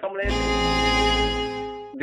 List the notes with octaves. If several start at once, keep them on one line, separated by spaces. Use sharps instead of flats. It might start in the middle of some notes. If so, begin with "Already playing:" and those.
A1 C4 G#4